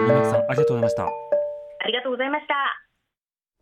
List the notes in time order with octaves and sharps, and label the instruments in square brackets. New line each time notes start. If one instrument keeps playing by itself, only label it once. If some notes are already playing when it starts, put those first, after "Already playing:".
Already playing: [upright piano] A2 A3
[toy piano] D5
D5
A#4
D5
A5
D5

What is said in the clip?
三巻さん、ありがとうございました。ありがとうございました。